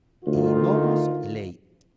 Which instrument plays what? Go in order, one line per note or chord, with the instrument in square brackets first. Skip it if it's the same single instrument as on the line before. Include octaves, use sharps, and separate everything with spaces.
[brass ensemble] D2 D#3 F4